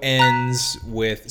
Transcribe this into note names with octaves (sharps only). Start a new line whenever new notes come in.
A#5 F#6 B6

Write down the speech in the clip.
ends with